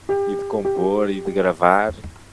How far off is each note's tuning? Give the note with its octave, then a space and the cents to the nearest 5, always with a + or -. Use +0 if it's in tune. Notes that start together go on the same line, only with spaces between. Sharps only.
G4 +25
G4 +5